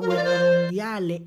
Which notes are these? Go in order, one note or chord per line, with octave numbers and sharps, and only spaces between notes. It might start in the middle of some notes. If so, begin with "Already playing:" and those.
A#4
F4
D5
C5